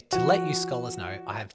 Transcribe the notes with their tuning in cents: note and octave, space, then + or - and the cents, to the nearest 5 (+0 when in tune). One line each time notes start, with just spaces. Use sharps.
F3 -30 F#4 +0